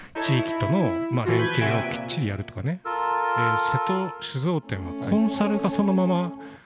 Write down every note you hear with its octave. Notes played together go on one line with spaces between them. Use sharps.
D#4 E4 A4 C#5
E4
E3 F3 F4 F#4
B4 G6 G#6 B6
C3 F#4 E5 G#5 D7
A#2
F4 A4 A#4 E6
A3 C#4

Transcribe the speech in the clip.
地域とのまあ連携をきっちりやるとかねで瀬戸酒造店はコンサルがそのまま